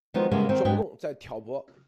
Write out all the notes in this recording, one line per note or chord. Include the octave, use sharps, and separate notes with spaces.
D#3 F3 F#3 G#3 B3 D#4
C#3 G3 G#3 A#3 B3
D#3 C4
G#2 D4 B4 D#5 G5 G#5